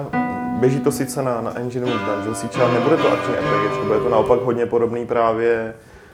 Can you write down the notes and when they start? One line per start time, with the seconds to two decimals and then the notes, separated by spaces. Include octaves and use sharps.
0.13 B3
1.84 G2 D4
2.54 A#2 E3 F3
2.96 F#2 B2 D4
3.40 B2 D3 G3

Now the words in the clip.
běží to sice na, na engineu Dungeon Siege, ale nebude to akční RPG, bude to naopak hodně podobný právě